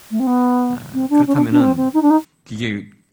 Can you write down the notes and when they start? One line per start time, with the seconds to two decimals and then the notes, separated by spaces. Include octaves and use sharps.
0.11 A3
0.20 C4
0.27 B3
0.94 C4
1.10 D4
1.27 C#4
1.35 D4
1.51 D4
1.60 C4
1.77 C4
1.94 D#4
2.02 D4
2.10 D#4